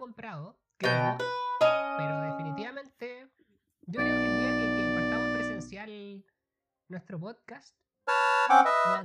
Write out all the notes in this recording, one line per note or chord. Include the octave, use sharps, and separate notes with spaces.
B2 G5
B4
C#4 D#5
B1 D5
B4 C#5 A5 F6
C4 C#4 F#5 G5 D6
B4 D#5 E5